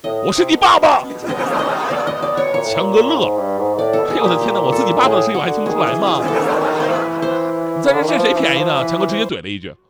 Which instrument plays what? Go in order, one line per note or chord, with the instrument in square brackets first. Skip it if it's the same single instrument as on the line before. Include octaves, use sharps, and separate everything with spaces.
[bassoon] A2 [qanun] D#5
[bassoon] C3
B2
[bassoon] B2 [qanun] D#5
[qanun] D#5
[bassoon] B2 [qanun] D5
[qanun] D#5
D5
C#5
[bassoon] A#2 [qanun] C#5
[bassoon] A2
A#2
G#2
G2
G#2
G#2
[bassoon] A2 [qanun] D5
[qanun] A4
[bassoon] B2
[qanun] G#4
[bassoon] A#2
[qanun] G4
G4
A4
[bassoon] A2 [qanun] G#4
[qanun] F#4
[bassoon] D3
[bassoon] D#3 [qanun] G#4
[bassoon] E3 [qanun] G#4
[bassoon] E3 [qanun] G#4
[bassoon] E3 [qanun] A4
[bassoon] D#3
D3
D#3
[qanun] C5
[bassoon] E3 [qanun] B4
[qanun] C5
[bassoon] C#3
D3
D#3
E3
F3
E3
F3
[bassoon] E3 [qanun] B4
[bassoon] E3
[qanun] C5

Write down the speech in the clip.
我是你爸爸。强哥乐了。哎呦我的天哪！我自己爸爸的声音我还听不出来吗？你在这占谁便宜呢？强哥直接怼了一句